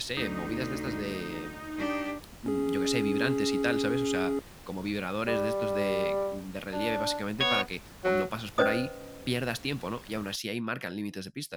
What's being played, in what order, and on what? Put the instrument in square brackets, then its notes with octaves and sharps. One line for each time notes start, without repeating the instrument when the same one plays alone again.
[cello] D2 [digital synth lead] D#4
[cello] D4 G4
[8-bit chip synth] C#4 G#4
[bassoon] G3
[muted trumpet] D4
[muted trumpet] B3 [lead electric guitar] C#5
[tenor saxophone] F#3
[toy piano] C#4 B4 C5 D#5 D#6